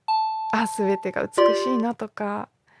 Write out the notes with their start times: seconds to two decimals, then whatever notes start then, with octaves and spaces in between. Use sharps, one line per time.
0.08 A5
1.37 F4 G4 D5 C6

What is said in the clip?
あ全てが美しいなとか